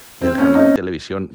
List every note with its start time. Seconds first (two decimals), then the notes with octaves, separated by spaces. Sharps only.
0.21 C4
0.38 C#4
0.55 D#4